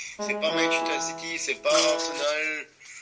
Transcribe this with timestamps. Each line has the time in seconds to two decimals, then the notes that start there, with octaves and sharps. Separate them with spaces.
0.19 G#3
0.49 E3
1.71 E3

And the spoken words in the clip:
C'est pas Manchester City, c'est pas Arsenal,